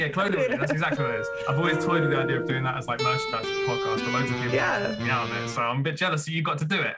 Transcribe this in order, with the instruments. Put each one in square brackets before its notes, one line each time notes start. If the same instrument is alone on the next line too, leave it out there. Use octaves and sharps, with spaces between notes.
[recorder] A#4 [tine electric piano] C#5
[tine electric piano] E3 D#4 F4
[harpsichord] A4
[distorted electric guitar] G4
B3
B2
D5
A#2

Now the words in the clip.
Yeah, Clone-A-Willy. That's exactly what it is. I've always toyed with the idea of doing that as like merchandise for podcasts, but loads of people Yeah. me out of it. So I'm a bit jealous that you got to do it.